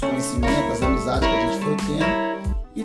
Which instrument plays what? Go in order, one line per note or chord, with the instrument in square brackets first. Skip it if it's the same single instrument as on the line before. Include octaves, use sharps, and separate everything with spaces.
[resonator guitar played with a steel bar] A3 [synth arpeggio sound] C#4
[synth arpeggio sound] A#3 [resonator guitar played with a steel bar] E4 A#4 C#5
[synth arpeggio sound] G3 [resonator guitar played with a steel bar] A3
[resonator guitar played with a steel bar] E4 A#4 C#5
A3
E4 A#4 C#5